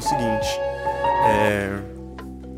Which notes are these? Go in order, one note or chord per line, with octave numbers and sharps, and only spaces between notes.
A5
C#5 D5 G#5
A5
A#5
A5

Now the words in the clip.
seguinte: é,